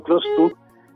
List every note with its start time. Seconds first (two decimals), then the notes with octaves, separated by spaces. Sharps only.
0.25 G#4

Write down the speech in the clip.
prostu